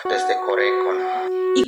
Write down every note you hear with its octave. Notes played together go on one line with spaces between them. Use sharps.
F#4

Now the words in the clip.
desde Coreco. ¿Y